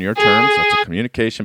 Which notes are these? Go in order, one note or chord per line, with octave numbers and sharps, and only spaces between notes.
G#4
G#4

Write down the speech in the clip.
your terms, that's a communication.